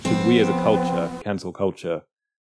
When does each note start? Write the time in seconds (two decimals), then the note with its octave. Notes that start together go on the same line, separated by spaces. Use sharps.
0.05 F3 B3 C4